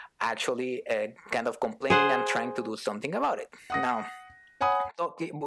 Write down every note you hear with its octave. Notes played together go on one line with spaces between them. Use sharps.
G#4 C5 F#5
F#5 D#6 A#6
C#5 F#5 G#5 B5 D#6